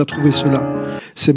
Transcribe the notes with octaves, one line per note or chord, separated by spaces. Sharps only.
E2 A6
C#3
D4
G#3